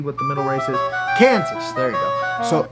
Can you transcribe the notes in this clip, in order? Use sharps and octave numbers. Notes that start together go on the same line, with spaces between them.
D6
G4
E5
C#5
F#5
G5
E5
E4
D#5
C#5
F#5
A#3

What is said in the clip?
what the middle race is. Kansas, there you go. So